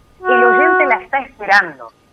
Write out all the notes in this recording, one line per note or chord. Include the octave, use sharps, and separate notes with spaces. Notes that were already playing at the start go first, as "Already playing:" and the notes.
F#4